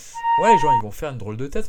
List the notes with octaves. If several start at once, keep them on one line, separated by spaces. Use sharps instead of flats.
A#5